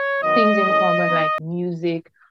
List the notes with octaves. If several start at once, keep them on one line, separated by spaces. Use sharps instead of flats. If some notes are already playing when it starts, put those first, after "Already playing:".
Already playing: C#5
D#3 F#3 B3 D#5
A2 E3 G#3 C#4
E3 B3 D#4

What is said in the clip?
things in common like music,